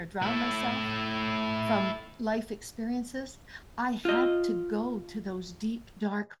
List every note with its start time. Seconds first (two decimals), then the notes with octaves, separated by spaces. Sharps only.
0.23 A3 E4
4.05 F4 D#5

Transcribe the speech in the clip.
or drown myself from life experiences. I had to go to those deep, dark